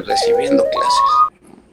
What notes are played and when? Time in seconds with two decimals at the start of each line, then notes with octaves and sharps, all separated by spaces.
0.10 G5
0.22 A#4
0.35 B4
0.47 C#5
0.65 D#5
0.76 C#6
0.84 B5
0.97 C#6
1.09 D#6